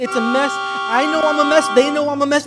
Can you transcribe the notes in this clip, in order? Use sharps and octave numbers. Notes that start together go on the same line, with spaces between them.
G4 C#6 F6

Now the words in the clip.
It's a mess. I know I'm a mess. They know I'm a mess.